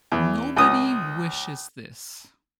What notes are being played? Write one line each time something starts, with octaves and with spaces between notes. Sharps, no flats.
E2
C#2 D#6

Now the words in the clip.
nobody wishes this